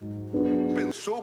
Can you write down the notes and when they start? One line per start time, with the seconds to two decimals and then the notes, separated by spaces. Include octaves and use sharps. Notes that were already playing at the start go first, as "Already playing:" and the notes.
Already playing: G#2 F#3
0.33 F#3 B3 D4 G#4